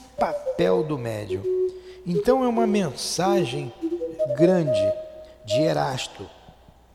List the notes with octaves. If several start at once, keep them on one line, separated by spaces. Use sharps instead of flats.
D5
D5
C5
A#4
F#4
F#4
G#4
A4
F#4
F4
E4
F4
B4
D#5
D5
D#5
C#5
D5
D#5
D#5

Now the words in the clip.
papel do médium. Então é uma mensagem grande de Erasto